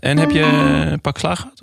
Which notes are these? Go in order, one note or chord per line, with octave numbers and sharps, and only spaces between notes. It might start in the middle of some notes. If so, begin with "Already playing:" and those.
D4
B3 C#4
C#4